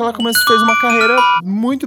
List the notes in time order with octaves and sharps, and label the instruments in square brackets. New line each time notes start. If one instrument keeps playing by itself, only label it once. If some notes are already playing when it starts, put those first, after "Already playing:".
[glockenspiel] F#7
F#6
D6
D7
D#7
F6
B5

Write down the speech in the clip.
ela começou, fez uma carreira muito